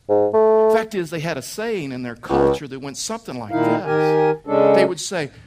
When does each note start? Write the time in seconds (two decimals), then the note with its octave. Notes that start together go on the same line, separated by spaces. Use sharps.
0.09 G#2
0.34 A3
2.30 C#2
3.51 A#2 D#3 D#4 E4 F5
3.85 D#3 G4 A#4 G#5
4.47 C#3 G#3 C#4 D4 A4